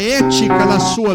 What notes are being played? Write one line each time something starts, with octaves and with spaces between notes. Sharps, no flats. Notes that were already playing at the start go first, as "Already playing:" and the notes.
C3
F#3
F#3